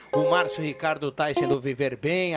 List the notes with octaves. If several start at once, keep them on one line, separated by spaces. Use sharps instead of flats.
G#4 C5
F4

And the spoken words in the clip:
O Márcio Ricardo Tyson do Viver Bem.